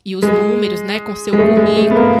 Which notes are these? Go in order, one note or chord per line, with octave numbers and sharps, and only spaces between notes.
G#3
G#3
A3
G#3
A3
B3
A#3